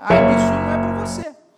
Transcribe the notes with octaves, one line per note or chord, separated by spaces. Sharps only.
F#1 A#3 C#5 E5 C#7